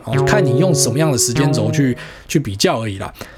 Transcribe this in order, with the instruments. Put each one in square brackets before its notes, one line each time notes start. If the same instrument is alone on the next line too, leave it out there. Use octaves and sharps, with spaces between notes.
[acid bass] C#3 [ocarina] F#4
[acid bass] D#3